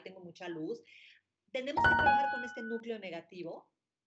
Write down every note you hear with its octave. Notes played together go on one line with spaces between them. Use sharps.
A#5
F#6
A#5
F#6
G#5